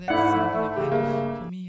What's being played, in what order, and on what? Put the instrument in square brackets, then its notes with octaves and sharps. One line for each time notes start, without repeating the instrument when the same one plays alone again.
[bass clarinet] G#2 [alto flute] A3 [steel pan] E4 F#5 [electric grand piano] D5
[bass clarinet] C#3 [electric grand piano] G4
[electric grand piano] G2 A#3 E5